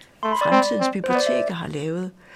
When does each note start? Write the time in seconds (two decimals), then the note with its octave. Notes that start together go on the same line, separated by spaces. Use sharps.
0.23 A3 C6
0.32 B5
0.41 D5
0.51 C4
0.80 C4
1.04 C5
1.09 B3
1.15 D5
1.26 E5